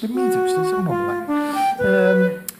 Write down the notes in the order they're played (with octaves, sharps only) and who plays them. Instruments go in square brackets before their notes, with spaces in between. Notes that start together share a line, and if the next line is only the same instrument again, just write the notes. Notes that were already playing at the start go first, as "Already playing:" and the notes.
[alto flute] F#4
F4
D4
G5
B4